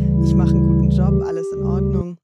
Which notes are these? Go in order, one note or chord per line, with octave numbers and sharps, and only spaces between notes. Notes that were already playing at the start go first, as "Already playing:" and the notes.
Already playing: D2 C#3 E3 G3
E4
G4
D2 C#3 G3